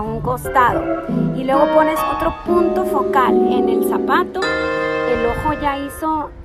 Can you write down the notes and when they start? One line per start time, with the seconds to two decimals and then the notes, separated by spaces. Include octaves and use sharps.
0.06 D3
0.45 G4 C5 F5 G5
0.72 E4 C#5 E5 F5
1.09 E3 G3 A3 B3
1.53 D#4 A#4 C#5 D#5
1.96 F#5 G#5 A5 C#6 D#6
2.46 G#3 A3 D4 F4 F#4 D#5
2.89 G4
3.27 G#3 A#3 B3 D#4 F#4
3.53 C#4 G4
4.42 D#3 C5 D#6 F6 A6